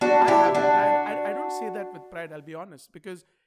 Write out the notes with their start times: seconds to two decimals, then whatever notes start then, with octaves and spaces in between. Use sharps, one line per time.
0.01 D4 F#4
0.28 E4 G4
0.54 D4 F#4